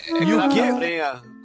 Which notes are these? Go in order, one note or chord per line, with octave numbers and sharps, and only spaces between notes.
E4
D#4
C#4
B3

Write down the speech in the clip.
é E o grávida quê? prenha.